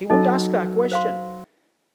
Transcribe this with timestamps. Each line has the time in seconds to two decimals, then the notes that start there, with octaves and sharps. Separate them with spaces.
0.10 F#3 D#4 A4 D#5
0.92 C5 F5 C6